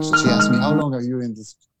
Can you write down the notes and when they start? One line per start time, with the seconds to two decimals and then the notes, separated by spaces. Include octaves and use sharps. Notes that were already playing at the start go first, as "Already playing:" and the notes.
Already playing: D#3
0.13 F6
0.26 G#3
0.39 F6
0.65 D3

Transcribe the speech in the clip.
So she asked me, "How long are you in this?